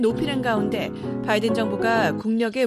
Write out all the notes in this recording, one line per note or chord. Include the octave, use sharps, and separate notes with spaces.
C#2 B2 G#3 B3
F#2 D#3 G#3 B3 F#4
B2 G#3 C#4
G#2 F#3 C#4 C#5
B4
F#4
G#2 D#3 G#3 B3 G#4